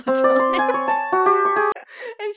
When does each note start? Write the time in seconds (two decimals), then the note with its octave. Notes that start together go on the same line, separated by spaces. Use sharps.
0.08 C4
0.24 D5
0.39 C6
0.59 G#5
0.74 C#5
0.88 A5
1.12 F#4
1.26 G4
1.45 C#6
1.56 G#4